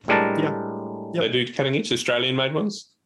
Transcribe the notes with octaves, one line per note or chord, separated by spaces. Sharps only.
A2 G3 G#3 D4 A#4 A5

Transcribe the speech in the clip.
Yeah. Yep. They do cutting edge, Australian made ones.